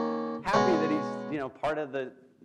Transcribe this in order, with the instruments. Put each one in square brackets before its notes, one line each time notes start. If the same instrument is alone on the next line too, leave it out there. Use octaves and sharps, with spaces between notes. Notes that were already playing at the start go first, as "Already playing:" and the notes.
Already playing: [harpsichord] D#3 A#3 C#4
B2 G#3 C#4